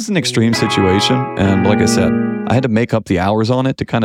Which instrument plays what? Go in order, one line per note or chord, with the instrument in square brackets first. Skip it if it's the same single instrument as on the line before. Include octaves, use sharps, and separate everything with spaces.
[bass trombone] B2
[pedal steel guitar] E4 G#4 C#5
[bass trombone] A#2 [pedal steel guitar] G#3 G4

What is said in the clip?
is an extreme situation. And like I said, I had to make up the hours on it to kind